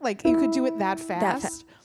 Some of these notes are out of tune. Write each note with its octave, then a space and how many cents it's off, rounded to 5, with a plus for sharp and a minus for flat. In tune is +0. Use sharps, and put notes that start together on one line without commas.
E4 -15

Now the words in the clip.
like you could do it that fast. That fa-